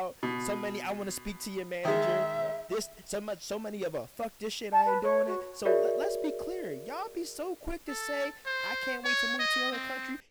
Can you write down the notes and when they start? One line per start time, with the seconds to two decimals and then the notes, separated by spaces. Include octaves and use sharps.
0.23 B2
1.85 D#3 G#3 E5
4.72 A5
4.86 B4
5.03 C#5
5.27 F#4
5.65 F#4 G#4 A#4 C#5 D5 E5
7.89 A4
8.46 C5
9.05 C#5
9.39 D#5
9.72 C4